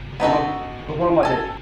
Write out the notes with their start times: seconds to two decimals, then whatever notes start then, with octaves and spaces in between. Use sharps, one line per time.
0.20 B3 D#4 F#4 A4
1.23 A4 G#5